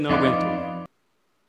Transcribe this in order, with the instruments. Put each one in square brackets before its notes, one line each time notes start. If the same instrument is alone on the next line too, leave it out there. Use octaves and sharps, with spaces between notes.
[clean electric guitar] F2 D#4 F4 B4 D5